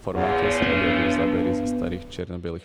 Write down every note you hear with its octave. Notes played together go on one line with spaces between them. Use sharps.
E2 C#3 E3 F3
G2 B3